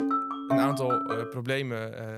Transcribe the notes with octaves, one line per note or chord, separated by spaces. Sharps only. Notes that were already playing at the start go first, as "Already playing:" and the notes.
Already playing: C#4 F#4 A4 C#5
E6
D6
C#4 G4 C#5 E5
D6
E6
F#4 A4 C#5 D6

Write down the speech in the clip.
een aantal eh, problemen